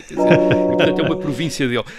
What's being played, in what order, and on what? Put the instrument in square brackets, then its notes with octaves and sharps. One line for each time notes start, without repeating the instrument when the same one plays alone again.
[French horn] F#3 [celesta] D4 F4 B4 D#5 A#5